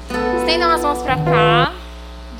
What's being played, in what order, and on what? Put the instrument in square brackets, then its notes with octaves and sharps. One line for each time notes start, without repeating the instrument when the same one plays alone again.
[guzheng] B3 A4
[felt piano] F4
[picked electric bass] D#3 D4
[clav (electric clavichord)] F4 [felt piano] B4 F5